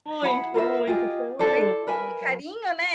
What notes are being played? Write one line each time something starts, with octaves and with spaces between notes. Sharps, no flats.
E4 G#4 F#5 B5
F4 A#4 C5 E5
F4 G4 G#4 D#5
E4 A4 C5 D5
A#4 B4 E5 G#5